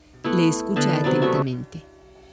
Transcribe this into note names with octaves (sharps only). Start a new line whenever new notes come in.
A3 B3 E4
D3 B3 A5
C3 F#3 B3 D5
A3 F#4 E5